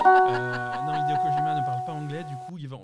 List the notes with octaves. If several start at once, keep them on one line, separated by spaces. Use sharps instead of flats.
F#4 A#5